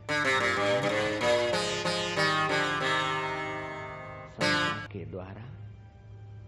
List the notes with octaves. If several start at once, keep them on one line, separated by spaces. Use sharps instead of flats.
D3
C3
A#2
G2
G2
G#2
A#2
F3 G#3
F3 G#3
D#3 G3
D3 F3
C3 D#3
D3 F3